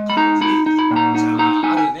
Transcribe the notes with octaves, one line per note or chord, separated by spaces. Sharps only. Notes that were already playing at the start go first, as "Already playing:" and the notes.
Already playing: G#3
B5
D#4 A#5
D#4 B5
D#4
B5
A#2
A#5
D#4
D#4 A#5
D#4 G#5
G#5